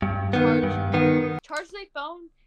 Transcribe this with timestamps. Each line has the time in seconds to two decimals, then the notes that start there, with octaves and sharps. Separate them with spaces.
0.02 G2
0.33 D#3 B3
0.63 G2
0.94 D#3 B3